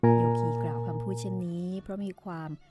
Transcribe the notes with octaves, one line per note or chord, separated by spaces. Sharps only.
A#2 A#4 G#5 A#5